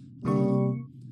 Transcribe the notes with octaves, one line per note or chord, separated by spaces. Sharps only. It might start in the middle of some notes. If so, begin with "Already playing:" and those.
C3 G3 A#3 C#6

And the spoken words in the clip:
Um,